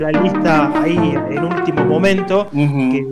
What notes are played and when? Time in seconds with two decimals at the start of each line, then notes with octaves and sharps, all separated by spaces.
0.14 D#3 G3 A#3 D4
0.35 D#4
0.48 D#4
0.54 D4
0.75 D#4
0.96 A2 F3 A3
1.16 D#4
1.37 F4
1.51 F4
1.57 F#4
1.77 B2 F#3 A#3 C#4 F#4
2.18 G4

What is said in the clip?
la lista ahí en último momento.